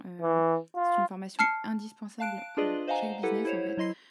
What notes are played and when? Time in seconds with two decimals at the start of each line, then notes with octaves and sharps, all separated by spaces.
0.22 E3
0.76 F4
1.39 A5 F6 C7 C#7
2.20 F5 A5 F#6 D7
2.57 D4 F4 G#4 B4 D5 D#5
2.87 C5 D#5 F5 F#5 G#5 A#5
3.23 E4 G4 A4 B4 F#5
3.45 E4 C5 C#5
3.77 F#3 E4 D#5 C6 C7